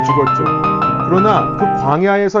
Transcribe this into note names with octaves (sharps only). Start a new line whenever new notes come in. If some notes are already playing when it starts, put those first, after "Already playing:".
Already playing: C3 A5
C6
C3
E6
D#3
D#6
G3 D#6
E6
C3
D#6
C3 E6
D#3 D#6
G3 G5